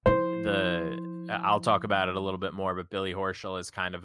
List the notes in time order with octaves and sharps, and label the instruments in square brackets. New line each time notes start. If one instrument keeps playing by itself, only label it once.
[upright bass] F3 E4 [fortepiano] C5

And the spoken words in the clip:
the I'll talk about it a little bit more, but Billy Horschel is kind of